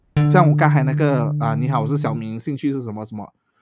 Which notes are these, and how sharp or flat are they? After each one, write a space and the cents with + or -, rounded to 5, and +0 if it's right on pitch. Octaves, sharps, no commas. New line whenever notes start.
D3 +15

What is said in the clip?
像我刚才那个啊，你好，我是小明，兴趣是什么什么？